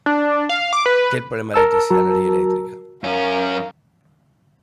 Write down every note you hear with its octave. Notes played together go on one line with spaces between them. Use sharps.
D4
F5
D6
B4
A#4 A5 E6
F#3 F#4 A#5
F#2 C#4 A#4 F5